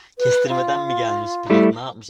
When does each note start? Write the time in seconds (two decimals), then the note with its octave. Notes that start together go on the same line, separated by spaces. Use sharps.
0.18 B4
0.49 F4
1.50 G3 A3 E4